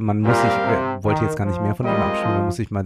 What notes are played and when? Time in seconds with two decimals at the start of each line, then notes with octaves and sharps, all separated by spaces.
0.25 A#2 G3 C4 G4 A#4 F5
0.64 C3
1.04 D#3
1.43 F3
1.83 G3 G#3 C4 F4 A#4 D#5
2.22 F3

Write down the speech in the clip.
Man muss sich, wollte jetzt gar nicht mehr von ihm abspielen, man muss sich mal